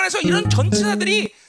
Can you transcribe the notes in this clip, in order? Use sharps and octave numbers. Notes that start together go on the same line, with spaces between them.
F3
G#2
G#3